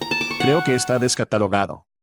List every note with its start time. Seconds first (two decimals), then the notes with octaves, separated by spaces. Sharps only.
0.01 A#5
0.11 A5
0.21 D6
0.31 C#6
0.40 F#5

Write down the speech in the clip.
Creo que está descatalogado.